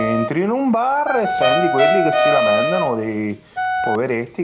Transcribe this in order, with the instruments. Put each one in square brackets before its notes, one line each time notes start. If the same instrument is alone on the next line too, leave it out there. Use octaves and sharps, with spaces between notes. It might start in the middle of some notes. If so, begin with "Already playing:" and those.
Already playing: [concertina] D#5
G5
F#5
[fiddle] D#5
E5
D#5
[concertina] F#5